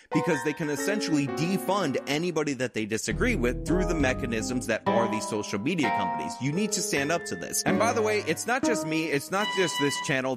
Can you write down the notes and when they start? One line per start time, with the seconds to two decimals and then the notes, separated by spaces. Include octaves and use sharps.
0.12 B4 F#5 A5 A#5 C6
0.31 A#5 G6 A6 A#6
0.77 C#4 A4 A#6
1.27 A#2 C4 F#4
3.10 E1 D#3 E3
3.67 D#1 D#4 F4 G#4
4.00 G1 D4
4.40 C4
4.86 G3 G#3 E4 D5
5.83 A#3 C4 A#4
6.52 G#3 A4
6.97 F5 A6
7.68 G#2 D4 F#4 A4 C#5
8.63 D#4
9.41 B5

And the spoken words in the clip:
because they can essentially defund anybody that they disagree with through the mechanisms that are these social media companies. You need to stand up to this. And by the way, it's not just me. It's not just this channel